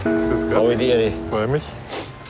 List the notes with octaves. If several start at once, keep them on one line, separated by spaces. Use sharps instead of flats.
A#3 E4 G#4 E5 F#6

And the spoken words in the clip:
Grüß Gott. habe ich die Ehre. Freue mich.